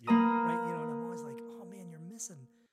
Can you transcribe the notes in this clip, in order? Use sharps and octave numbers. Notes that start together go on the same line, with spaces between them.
A#3 B4 A#5 D#6